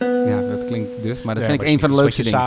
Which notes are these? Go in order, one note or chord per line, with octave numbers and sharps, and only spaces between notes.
B3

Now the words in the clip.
ja, dat klinkt duf, maar dat vind ik een van de leukste Wat je dingen.